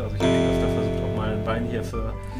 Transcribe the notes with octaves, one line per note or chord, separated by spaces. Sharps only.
F2 C3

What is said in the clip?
Also ich habe schon öfter versucht, auch mal ein Wein hier für,